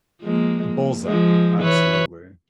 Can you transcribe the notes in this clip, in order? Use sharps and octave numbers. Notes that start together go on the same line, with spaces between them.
F3 G#3 A#3
A#3
F3 G#3
E3 B4 C#5